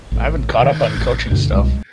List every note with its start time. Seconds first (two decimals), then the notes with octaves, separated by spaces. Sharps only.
0.12 A1 A2
0.63 D#3
0.97 A1
1.30 D2 G2 B2 D3
1.51 C2 B2 G3 G#3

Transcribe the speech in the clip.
I haven't caught up on coaching stuff.